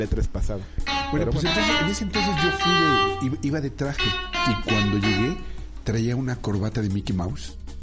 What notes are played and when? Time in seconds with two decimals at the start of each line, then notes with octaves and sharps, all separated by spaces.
0.88 C#4
1.46 E4
1.59 D#4
1.69 D4
2.16 C#4
2.38 G4
2.61 G4
4.00 F#4
4.34 F4
4.70 F#4
5.04 F#4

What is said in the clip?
E3 pasado. Bueno, Pero pues entonces, en ese entonces yo fui de, iba de traje y cuando llegué traía una corbata de Mickey Mouse